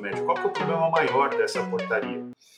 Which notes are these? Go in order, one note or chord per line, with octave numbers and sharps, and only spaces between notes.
B2 G#4
F#4
A#4
F#3 G#4
A#4
B2 B4
A#4
F#3 B4
C#5
B2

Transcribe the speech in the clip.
médio. Qual que é o problema maior dessa portaria?